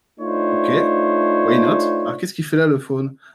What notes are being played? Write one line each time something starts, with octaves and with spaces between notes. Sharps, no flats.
A3 D4 D#4 F4 C5 C#5